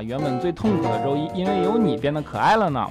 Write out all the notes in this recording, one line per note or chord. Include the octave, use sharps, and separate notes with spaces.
C4 F#4
E2 A2 C#3 E3 A#3
A#2 F#3 B4 D#5 F5 A#5
G2 E3 D4 A4 F#5
D#2